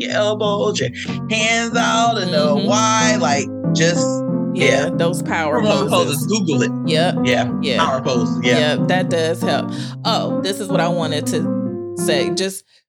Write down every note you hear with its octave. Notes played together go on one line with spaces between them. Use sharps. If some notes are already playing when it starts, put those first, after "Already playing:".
Already playing: B3
A#2
F3 A#3
F#2
C#3 F#3 A#3
F2 A#3
D3 F#3 B3
B3
C3 A#3
F3 G#3 B3
A#2 B3
F3 A3 B3
G#2 C4
E3 G#3 D4
C3 C4
F3 A3 B3
E2 C4
C#3 E3 G#3 D4
G2 D#4
D#3 G#3 D4
B2 B3
G#3 A#3
C3 B3
E3 A3 C4
F#2 B3
D3 G3 A#3
G#2 A#3
A#3
E3 A3 B3
C3 B3
D#3 F#3 C4
A#2 A#3
F#3 A#3 D4
C3
F3 A3 D4
C4
A2 C#4
E3 A3 C#4
A#2 C4
B3
A#3
G3
C4
G#2 F4
F3 G#3 F4
E4
F4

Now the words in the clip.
your elbows, your hands out, and mm-hmm. the why, like just yeah, yeah, those power poses. poses. Google it. Yep. Yeah. Yeah. Power poses. Yeah. Yeah, that does help. Oh, this is what I wanted to say. Just